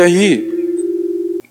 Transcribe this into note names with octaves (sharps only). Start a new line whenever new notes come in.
E4
F4
G4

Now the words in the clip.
aí,